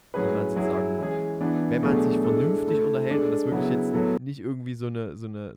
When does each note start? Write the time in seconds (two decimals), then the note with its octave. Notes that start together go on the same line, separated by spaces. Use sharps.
0.14 A2 F#3 C#4 G#4 B4
0.56 F#3 C#4 E4 G#4
0.99 E3 G#3 C#4 G#4
1.41 E3 B3 D4
1.82 B2 F#3 A3 D4 G#4
2.24 A2 G#3 D4 A4
2.67 A3 E4 A4
3.09 G#3 D4 A4
3.52 C#3 F#3 B3 E4
3.93 A2 F#3 B3 F#4 A4